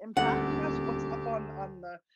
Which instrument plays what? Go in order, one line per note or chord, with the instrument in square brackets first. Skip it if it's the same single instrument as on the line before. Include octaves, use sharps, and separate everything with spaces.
[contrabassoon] D#1 [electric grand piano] D2 A4 [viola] G4 [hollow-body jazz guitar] F#5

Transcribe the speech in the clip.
impacting us, what's up on on the